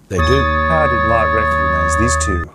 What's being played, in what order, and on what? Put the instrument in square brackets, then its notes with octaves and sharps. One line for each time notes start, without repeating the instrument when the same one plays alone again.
[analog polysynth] D#2 D#6 A6 [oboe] C#5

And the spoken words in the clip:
They do. How did Lot recognize these two?